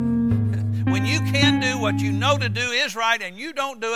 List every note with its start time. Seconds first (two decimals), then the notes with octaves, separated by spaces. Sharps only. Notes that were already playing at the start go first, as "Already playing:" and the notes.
Already playing: F2 C3 A#3
0.31 G#2
0.87 C4
1.42 G#2 C#4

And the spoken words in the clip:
when you can do what you know to do is right and you don't do